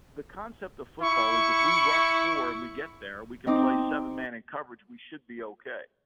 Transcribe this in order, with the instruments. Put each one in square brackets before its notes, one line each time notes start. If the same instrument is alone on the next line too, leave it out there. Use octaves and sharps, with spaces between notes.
[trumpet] E4 [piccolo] C#6
[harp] C4 D#4 D6